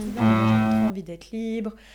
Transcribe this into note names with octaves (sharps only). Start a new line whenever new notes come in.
A2